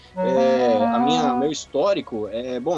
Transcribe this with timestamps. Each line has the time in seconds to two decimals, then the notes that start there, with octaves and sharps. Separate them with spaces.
0.17 F#3
0.37 A#3
0.58 B3
0.79 A#3
1.01 B3
1.22 B3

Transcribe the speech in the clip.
É, a minha, meu histórico é bom.